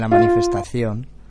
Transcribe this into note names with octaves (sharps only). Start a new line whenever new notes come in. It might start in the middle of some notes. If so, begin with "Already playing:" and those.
F4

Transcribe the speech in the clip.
la manifestación,